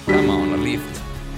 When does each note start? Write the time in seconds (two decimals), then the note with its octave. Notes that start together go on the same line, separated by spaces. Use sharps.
0.07 D2 G3 D4 F#4 G4 B6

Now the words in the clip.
Tämä on Lift.